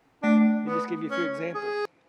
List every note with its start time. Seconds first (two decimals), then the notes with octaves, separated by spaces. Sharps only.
0.23 A3 D4
0.67 B3
1.11 C#4
1.55 G#4